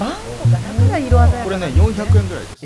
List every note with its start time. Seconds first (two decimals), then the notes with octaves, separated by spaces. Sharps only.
0.45 A#2
0.78 G2
1.11 E2
1.76 E2
2.09 F#2